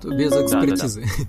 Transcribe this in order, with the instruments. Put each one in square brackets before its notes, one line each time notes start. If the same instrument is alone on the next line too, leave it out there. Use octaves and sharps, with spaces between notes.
[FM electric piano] C#4
F4 C#5
C#4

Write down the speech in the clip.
вот без Да, да, да.